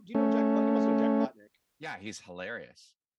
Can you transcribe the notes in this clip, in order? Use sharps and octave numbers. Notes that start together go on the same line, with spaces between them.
A3 C#4